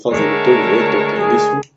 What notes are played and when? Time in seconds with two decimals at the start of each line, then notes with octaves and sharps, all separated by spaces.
0.12 D3 G#3 A3 A#4 C#5 A5
1.18 G#4